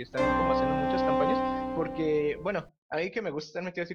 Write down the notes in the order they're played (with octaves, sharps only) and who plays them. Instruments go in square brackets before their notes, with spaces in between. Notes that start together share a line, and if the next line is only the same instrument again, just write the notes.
[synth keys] B1 D4 C5 [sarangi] C4